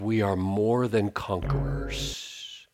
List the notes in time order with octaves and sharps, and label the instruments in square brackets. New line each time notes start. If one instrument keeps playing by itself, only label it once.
[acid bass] G1 [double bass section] C#3